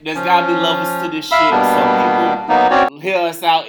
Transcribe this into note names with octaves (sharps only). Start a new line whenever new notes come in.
F3 C#4
E5 F5 B5 E6
B2 G3 A#3 B3 D4
F#3 A#3 B3 D#4
C4 C#4 F#4 C#5 D5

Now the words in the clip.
There's gotta be levels to this shit. So people hear us out.